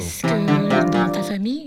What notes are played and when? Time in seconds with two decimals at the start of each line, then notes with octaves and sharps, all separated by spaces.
0.23 C3 E3
0.48 D3
0.70 C3 G3 D4 F4
0.94 A#2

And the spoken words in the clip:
Est-ce que dans ta famille,